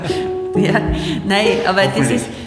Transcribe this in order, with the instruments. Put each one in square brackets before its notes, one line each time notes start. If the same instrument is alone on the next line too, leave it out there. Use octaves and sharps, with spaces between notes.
[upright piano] F#4
[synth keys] D#3 F#3 D#4 F#4 [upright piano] G#4
[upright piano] A#4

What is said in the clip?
ja, nein, aber das ist,